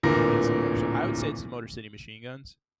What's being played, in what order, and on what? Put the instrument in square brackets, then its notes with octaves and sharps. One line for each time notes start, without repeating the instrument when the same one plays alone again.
[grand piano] D1 A#2 D3 E3 A#4 A#6